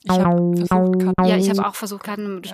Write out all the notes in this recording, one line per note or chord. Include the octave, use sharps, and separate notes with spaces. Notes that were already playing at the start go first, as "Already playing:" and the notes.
F#3
F3
F#3
F#3
G3